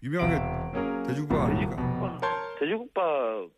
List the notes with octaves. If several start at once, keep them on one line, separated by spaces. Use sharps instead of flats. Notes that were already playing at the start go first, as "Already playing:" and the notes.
E1 C3 E5 F5 D7 F#7
F#3 A#3 C#4 G#4 A#4
D#1 C2 A#2 F#3
F1 B2
A#4 C#5 A5 C6 G6 G#6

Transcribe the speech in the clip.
유명하게 돼지국밥 아닙니까? 돼지국밥, 돼지국밥